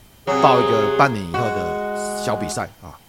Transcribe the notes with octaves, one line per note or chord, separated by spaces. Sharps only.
C3 F#3 G#4
G#3 F#4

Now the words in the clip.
报一个半年以后的小比赛啊！